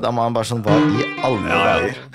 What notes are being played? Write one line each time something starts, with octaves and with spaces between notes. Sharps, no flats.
D3
G4
F4
C4
B3
B3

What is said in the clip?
Da må han bare sånn Hva i alle ja, dager?